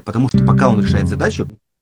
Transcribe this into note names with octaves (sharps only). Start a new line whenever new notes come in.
C2 C3 G3
F2 C#3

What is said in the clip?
Потому что пока он решает задачу,